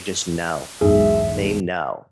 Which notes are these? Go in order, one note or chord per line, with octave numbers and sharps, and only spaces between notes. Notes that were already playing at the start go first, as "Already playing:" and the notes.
E1 B1 G#2 G#4 E5